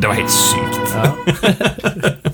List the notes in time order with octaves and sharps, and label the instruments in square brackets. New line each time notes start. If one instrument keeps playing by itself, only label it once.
[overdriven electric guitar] G2 A#2 [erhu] B4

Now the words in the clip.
Det var helt sykt. Ja.